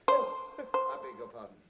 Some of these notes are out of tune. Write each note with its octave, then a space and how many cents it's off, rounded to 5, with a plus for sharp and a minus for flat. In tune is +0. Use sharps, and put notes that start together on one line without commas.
C5 +0
C5 +5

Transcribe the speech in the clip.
Oh, I beg your pardon.